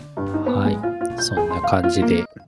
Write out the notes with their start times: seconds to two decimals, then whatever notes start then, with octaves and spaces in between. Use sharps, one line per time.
0.17 G2
0.34 D#4
0.46 B3
0.65 G#3
0.83 F4
1.01 F4
1.18 G6
1.37 G#4
1.51 C6
1.64 F5
1.84 F4
2.02 A#3